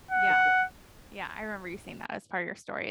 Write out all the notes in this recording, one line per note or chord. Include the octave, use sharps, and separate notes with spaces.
F#5